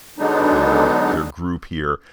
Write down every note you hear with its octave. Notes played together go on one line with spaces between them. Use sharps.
D3 F#3 G#3 B3 D4 D#4